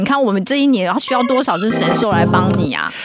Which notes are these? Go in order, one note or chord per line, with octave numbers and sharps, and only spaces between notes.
C#5 C6 C#6
E6 F6
E3 A#3 C4 G4 D#5
G#2 C3 F3 G#3